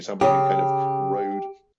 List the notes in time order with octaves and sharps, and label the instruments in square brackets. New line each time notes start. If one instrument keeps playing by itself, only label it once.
[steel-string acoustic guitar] C#3 [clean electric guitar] G4